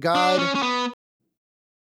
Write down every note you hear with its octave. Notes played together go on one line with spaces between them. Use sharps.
D4
C#4
C#4
B3